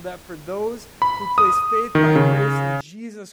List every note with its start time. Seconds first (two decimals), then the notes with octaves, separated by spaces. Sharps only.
1.02 B5
1.38 D#6
1.95 D#3
2.16 C#3